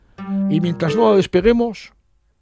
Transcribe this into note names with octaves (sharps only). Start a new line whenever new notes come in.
G3
A#2
D#4 A4 B4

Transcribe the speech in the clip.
Y mientras no la despeguemos,